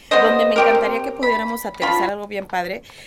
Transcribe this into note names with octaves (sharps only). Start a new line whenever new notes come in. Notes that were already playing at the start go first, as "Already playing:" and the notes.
B3 G#4 C5 D#5
C4 G4 A#4
B5
F4 A5 B5